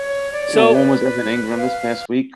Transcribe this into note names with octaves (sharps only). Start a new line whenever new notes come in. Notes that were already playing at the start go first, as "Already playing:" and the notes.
Already playing: C#5
D5
B4
F5